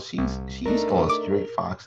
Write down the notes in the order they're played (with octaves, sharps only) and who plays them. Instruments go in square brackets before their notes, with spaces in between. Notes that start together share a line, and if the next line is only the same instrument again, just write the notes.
[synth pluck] C2
[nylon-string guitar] A3 D4 D#4 [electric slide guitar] A#4
[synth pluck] D6